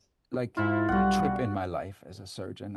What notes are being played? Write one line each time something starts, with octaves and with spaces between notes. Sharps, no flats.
G#2 E4 F4
B1 G3 F#4 F#5